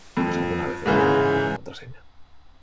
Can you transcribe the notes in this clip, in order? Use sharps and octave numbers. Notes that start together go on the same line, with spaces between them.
F2
G#2 C#3 E3